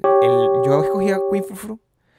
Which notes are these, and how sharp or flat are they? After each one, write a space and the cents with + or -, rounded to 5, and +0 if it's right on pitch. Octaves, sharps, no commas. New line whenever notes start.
G4 +0 C#5 +0